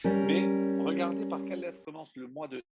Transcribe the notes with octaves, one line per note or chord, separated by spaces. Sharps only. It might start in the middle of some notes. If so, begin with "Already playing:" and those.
G3 C#4 A#4